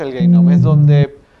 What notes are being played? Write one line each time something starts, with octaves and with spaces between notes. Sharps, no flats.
F3
B2
D3